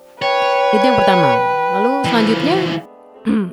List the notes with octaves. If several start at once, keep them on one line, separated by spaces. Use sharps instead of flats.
B4 C#5 G5
E3 F3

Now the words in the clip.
Itu yang pertama. Lalu selanjutnya